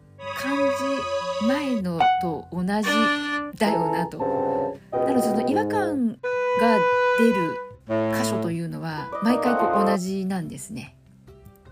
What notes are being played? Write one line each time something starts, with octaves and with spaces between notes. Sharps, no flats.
C#5 B5 D#6
F#5
D4 D5
C#2 E3 A4 G#5 A#5
G2 C#3 F#3 C4 A5
C#2 B2 B3 D#5 G5
G#2
B4
A2
B4
D5 D#5
A#3 D#4
A3 C4 F#5 G5
F3 F#5
F3 A3 A4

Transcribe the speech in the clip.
感じ前のと同じだよなと。なのでその違和感が出る箇所というのは毎回こう同じなんですね。